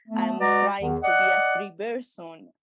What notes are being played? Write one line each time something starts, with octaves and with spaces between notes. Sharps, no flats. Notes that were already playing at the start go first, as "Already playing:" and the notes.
A3 B3
G#3 F#4 B4 D5 A#5
E2 D#3
D5 D#5 F#5